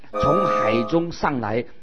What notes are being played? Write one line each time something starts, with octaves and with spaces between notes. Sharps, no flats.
G#2 A3 D6 D#6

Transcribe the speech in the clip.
从海中上来，